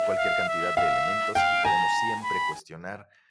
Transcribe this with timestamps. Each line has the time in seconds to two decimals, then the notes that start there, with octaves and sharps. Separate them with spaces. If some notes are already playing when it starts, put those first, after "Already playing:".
Already playing: E5
0.18 F5
0.48 E5
0.77 E5 F5
1.35 F5 G5
1.65 G#5 A#5
2.24 B5